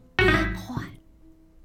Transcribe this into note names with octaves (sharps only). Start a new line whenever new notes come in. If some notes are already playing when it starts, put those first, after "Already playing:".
G#1 G#2 F#3 F#4
D#4
E4